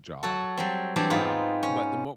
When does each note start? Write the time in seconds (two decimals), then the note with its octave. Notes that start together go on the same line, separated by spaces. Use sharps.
0.23 F#3 F#4 A4
0.57 F#3 G3 C4
0.96 E3 F#3 G3 C4 D4
1.10 G#2 B3 C4 D#4 F4
1.63 C#4